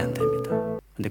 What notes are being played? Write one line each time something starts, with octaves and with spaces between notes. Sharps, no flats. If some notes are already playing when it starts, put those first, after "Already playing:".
Already playing: B2 A3 C#4 B4 C#5
A4
A2 E3 A3 B4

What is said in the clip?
안 됩니다. 근데